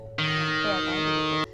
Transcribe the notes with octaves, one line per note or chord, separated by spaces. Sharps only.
D#3